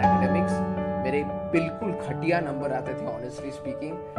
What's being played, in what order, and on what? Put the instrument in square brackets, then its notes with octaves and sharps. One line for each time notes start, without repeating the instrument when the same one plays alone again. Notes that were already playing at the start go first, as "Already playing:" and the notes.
[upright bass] D#2 [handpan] F#3 D5 [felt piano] G#5